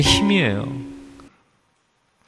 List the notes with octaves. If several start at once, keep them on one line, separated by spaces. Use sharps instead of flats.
C#4 F4 F#4 C#5 A#5 B5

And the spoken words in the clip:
힘이에요.